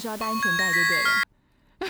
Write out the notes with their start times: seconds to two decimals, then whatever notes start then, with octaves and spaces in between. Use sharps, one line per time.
0.21 C#6
0.43 G#6
0.59 A#6
0.73 B6
0.92 C7
1.05 F6